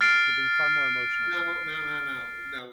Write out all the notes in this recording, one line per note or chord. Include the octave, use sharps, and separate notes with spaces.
F6 A6 C7 D7